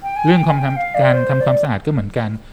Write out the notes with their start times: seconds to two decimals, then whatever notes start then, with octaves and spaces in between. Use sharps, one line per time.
0.03 G5
0.16 G#5
0.30 G5
0.44 G#5
0.58 G5
0.76 F5
0.95 D5
1.13 C5
1.40 D5